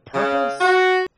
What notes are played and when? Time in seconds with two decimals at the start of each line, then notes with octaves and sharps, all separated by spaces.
0.14 C#3
0.61 F#4